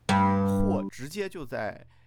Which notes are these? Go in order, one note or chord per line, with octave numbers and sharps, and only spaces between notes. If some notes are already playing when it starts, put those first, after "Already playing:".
G2